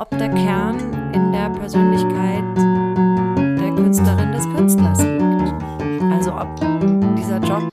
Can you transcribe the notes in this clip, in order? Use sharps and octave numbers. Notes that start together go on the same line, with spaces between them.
C#3 C#4
F#3
D2
D2
C#3
F#3
D2
D2
F#3 D4
A#2
F#3
A#2
F#3
A#2
F#3
A#2
C#3 C#4
E3
G3
F#2
C#3
E3
G3
F#2
D3 D4
F#3
D#2
D#2
D3
F#3
D#2
D#2
E3 D#4
G3
A2
A2
E3 F4